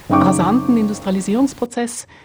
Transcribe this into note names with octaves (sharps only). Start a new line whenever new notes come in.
F#1 C#3 D#4 G5 C#6 D6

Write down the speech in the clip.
rasanten Industrialisierungsprozess